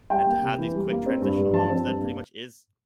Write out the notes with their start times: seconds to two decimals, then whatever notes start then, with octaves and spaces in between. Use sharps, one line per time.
0.10 G3 G5
0.26 A#3
0.42 C3
0.58 E3
0.74 G3
0.90 A#3
1.06 C4
1.22 G2
1.38 G2
1.53 F3 A5
1.70 C4
1.86 G2
2.01 A#3